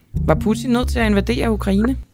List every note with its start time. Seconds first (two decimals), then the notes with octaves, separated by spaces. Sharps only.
0.14 F#1 D2 D3 F3
0.36 C#3 A#3
0.83 C#2
0.99 B1 A#2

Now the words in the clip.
Var Putin nødt til at invadere Ukraine?